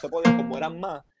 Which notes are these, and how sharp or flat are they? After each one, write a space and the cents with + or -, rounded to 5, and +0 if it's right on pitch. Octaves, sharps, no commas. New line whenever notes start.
F3 -35 A#3 +0 C5 +30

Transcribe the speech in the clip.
se podían, como eran más,